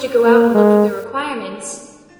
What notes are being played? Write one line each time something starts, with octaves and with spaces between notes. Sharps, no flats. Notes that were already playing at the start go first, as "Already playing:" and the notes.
A#3
G#3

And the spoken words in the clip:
to go out and look for the requirements.